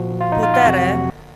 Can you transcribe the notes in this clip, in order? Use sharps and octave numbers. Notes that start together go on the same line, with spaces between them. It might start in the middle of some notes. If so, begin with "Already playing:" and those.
Already playing: A#2 F3 F#4
F4
D#4
F4
F4
F2 C3 F#3 F#4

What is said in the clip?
putere,